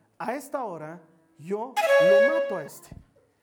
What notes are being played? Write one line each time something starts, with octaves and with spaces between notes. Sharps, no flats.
G#5
E5
C#5